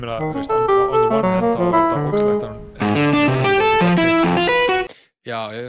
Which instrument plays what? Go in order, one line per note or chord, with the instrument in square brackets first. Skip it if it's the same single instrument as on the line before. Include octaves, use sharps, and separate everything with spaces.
[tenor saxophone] D#3
C#4
A4
G4
A4
A3
F#3
A#3
F3
E4
D3
G#3
[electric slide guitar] G#2
D3
D4
C3
G4
A4
F3
E4
F2
F4
B4
F#4